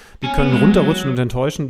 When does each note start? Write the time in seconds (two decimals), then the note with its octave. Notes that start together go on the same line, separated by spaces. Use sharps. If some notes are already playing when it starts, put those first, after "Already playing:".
0.24 C#4
0.38 B3
0.52 G#3
0.67 F#3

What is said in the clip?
Die können runterrutschen und enttäuschen.